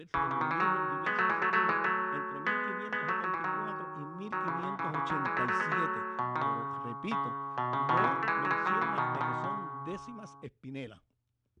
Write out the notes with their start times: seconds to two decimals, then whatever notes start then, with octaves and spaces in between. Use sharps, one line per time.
0.14 C#3 E3
0.31 C#3
0.41 D#3
0.51 E3
0.60 D#3 F#3
1.06 G#3 B3
1.19 F#3 A3
1.30 E3 G#3
1.42 F#3 A3
1.53 F#3 A3
1.69 E3 G#3
1.84 F#3 A3
2.47 G#3 B3
2.93 G#3 B3
3.09 F#3 A3
3.24 F#3
3.34 E3
3.44 D#3 F#3
4.32 D#3 F#3
4.48 C#3 E3
4.63 C#3
4.79 C#3 E3
4.94 C#3 E3
5.10 D#3 F#3
5.25 E3 G#3
5.37 F#3 A3
5.48 F#3 A3
5.60 G#3 B3
5.72 F#3 A3
6.19 B2
6.36 D#3
6.42 C#3
7.11 C#3
7.58 B2
7.73 C#3
7.89 B2 D#3
7.97 F#3
8.04 C#3 E3
8.23 A3
8.28 E3 G#3
8.45 F#3
8.51 E3 G#3
8.66 D#3 F#3
8.82 C#3 E3
8.98 B2 D#3
9.15 C#3
9.21 B2 D#3
9.44 C#3